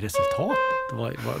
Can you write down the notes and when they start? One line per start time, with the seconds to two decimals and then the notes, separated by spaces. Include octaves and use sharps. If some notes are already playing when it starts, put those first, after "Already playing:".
0.15 C#5
0.50 C5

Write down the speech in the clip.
resultatet? Vad, vad,